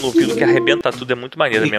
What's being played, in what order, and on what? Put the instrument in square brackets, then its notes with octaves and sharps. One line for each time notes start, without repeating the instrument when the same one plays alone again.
[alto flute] E4
A3
A#4
A#3
F4